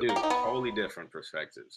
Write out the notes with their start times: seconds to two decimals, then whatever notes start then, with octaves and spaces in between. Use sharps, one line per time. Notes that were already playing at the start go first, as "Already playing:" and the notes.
0.09 A#3
0.16 G4
0.23 D#4
0.30 B3